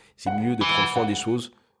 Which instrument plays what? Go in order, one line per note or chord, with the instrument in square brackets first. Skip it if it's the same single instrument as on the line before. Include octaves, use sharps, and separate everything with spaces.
[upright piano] F#5
[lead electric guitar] E3
[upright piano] F#5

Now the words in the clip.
C'est mieux de prendre soin des choses